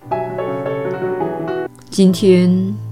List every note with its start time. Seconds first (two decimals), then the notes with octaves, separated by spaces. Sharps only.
0.11 F#3 E5 G#5
0.30 F#3
0.38 A4 C#5
0.48 C#3
0.65 C#3 A4 C#5
0.85 F#3
0.94 F#4
1.02 F#3
1.20 E3 G#4
1.39 E3
1.48 F#4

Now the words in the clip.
今天